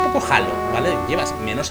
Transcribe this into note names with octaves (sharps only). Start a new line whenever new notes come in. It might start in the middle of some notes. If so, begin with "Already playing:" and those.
Already playing: F#4
A#2
G#3
A#2
D4
D4
D3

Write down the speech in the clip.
poco halo, ¿vale? Llevas menos